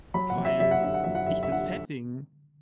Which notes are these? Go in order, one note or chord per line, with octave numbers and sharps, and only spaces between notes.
F#3 B5
F#5
F#3
E5
F#3 E5
F#5
D3 E5
F#5
F#3 E5
F#5
F#3 E5
E5
D3 F#5